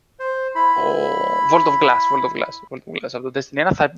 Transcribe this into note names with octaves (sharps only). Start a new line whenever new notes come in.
C5
E4 B5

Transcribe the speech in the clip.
Ο Vault of Glass, Vault of Glass, Vault of Glass από το Destiny 1 θα,